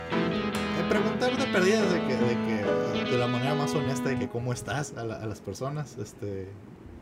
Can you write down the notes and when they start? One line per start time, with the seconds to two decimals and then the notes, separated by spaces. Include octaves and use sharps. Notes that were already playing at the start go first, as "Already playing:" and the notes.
Already playing: E2
0.12 C3 E3 F3 A3 E4
0.33 G#3
0.54 E2 G#3
0.96 C3 E3 A3 E4
1.28 B3
1.37 A2 A3
1.80 E3 G#3 B3 D4
2.21 A2
2.63 E3 G#3 B3 D4
2.95 A3
3.05 G#3 B3
3.47 G#4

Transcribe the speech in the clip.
eh, preguntar de perdida de que, de que, de la manera más honesta de que cómo estás a, las personas, este,